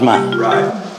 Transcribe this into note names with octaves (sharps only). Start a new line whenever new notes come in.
C3 G3 A#3 G4
F4
D3 G3 G4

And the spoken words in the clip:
mind. Right.